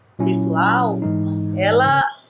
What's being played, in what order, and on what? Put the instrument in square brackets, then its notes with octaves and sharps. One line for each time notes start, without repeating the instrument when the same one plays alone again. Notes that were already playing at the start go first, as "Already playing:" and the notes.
[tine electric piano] A#2 F#3 C#4 E4
G#2 E3 G#3 D#4
C#3